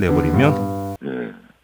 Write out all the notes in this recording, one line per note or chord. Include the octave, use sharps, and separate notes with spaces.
D3 B3
G2
G2